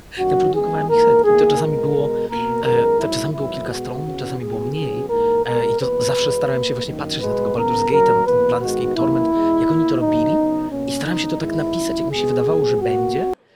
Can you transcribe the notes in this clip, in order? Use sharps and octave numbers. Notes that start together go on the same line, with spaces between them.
F#2 D#3 F#3 A#3 F#4
F#2 E3 G#3 B3 G#4
G#2 E3 A#3 A#4
E2 D#3 A#3 G#4
A#2 G#3 B3 A#4
B2 G#3 B3
B2 A#3 A#4
F#2 D#3 G#3 B3 A#4
G#2 F#3 A#3 E4
G#2 D#3 F#3 B3 E4
B2 G#3 B3 F#4
C#3 E3 B3
B2 F#3 B3 G#4
C#3 F#3 B3 G#4
G#2 E3 A#3 A#4
B2 G#3 B3 A#4
E2 B2 A#3 B4
E2 B2 G#3
B2 A#3
F#2 D#3 A#3
B2 G#3 B3 B4
C#3 E3 B3 A#4
F#2 D#3 F#3 A#3 A#4
E2 B2 A#3 B4
G#2 D#3 G#3 B3 F#4
F#2 E3 A#3 E4
E2 B2 G#3
A#2 A#3
G#2 D#3 F#3 A#3 D#4
C#3 F#3 B3
B2 A#3 C#4
C#3 G#3 B3 D#4
G#2 D#3 G#3 B3 E4
F#2 D#3 A#3
B2 G#3 B3 G#4
A#2 F#3 B3
B2 A#3 F#4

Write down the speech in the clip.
naprodukowałem ich setki. I to czasami było e, to czasami było kilka stron, czasami było mniej. E, i to zawsze starałem się właśnie patrzeć na tego Baldur's Gate'a, na ten plan Escape Torment, jak oni to robili. I starałem się to tak napisać, jak mi się wydawało, że będzie.